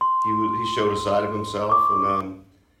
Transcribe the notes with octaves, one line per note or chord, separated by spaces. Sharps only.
C6
C#6 D6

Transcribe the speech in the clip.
he was he showed a side of himself, and um,